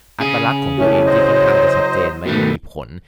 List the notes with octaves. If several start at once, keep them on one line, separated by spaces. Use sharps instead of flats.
C#3 G#4
B2 A3 C#4 E4 G4 C#5
F#3 C5 D#5
B2 D#3 A3 B4